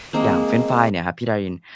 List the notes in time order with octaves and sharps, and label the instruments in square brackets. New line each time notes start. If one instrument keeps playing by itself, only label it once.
[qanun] G#3 A#3 C4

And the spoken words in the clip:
อย่างเฟรนช์ฟรายเนี่ยครับพี่ดาริน